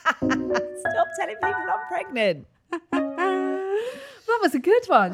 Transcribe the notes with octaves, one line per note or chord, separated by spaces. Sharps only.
B1 C4 D#4
F#4 D5
E5 F5 G#6
F#5 A5 B5 D6 F#6 A#6
C#4 D#5